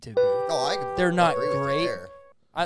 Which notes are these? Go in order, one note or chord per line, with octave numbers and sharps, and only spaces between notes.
G4 B4
C#5